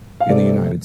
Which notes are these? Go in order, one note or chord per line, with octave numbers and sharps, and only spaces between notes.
F5
C3 A3 C4 D5